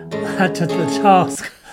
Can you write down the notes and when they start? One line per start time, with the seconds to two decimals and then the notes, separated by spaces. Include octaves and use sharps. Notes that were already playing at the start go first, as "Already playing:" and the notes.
Already playing: E2
0.11 A2 G#3 C#4
0.69 A3 C#4 G#4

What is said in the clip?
had to the task